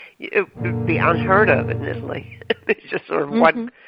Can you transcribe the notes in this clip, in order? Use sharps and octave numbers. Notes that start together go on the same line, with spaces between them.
F#2 A#2 D3 A#3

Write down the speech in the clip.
it would be unheard of in Italy. it's just sort of one Mhm.